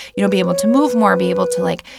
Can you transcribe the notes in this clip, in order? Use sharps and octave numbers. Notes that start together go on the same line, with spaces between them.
B4
C#5
B4